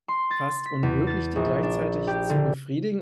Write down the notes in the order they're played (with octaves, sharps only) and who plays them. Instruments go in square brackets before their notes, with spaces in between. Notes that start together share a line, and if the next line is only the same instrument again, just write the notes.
[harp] C6
A6
B6
E2
A6
A#1
D4
G4
D3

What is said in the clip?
fast unmöglich, die gleichzeitig zu befriedigen?